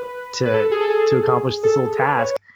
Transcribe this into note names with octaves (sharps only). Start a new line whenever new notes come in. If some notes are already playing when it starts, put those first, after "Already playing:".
Already playing: B4
B4
A4
G#4
A4
G#4
A4
B4
C#5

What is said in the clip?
to, to accomplish this little task.